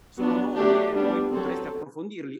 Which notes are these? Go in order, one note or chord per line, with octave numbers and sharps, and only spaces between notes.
F#3 B3 D4 F#4
F#3 A3 D4 G4
G3 B3 D4
F#3 C4 A4